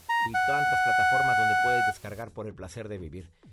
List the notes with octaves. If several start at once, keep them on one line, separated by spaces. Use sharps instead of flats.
A#5
F#5